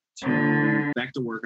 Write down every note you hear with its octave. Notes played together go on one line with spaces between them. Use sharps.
D3